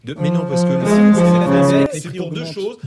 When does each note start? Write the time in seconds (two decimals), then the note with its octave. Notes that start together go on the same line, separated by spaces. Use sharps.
0.18 F3
0.50 F3
0.83 G#3
1.15 F3
1.47 C#3